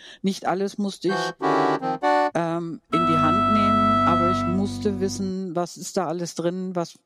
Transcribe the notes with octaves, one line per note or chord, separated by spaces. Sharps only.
E3 F3 F#4 G6
D3 D#3 C#4 E4 F#4 G4
D#3 F3 C4
D4 F#4 D5 F#5
G1 B3 E5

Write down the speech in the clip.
Nicht alles musste ich ähm, in die Hand nehmen, aber ich musste wissen, was ist da alles drin, was